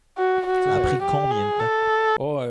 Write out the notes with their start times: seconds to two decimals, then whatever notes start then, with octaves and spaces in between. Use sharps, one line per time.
0.18 F#4
0.46 F#4
1.03 G4
1.31 G#4
1.60 A4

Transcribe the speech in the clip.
Ça, Ça a ça- pris combien de temps? Oh,